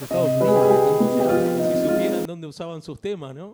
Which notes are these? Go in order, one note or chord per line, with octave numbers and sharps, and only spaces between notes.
C3 D#5
G3 B4
G#4
G4
G#4
G3 G4
B3
G4
F3 F4
C4 D#4
G#3 F4